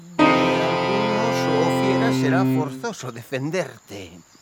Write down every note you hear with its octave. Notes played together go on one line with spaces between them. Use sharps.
F2 C3 F3 D#4 B5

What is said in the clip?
De algún oso o fiera será forzoso defenderte.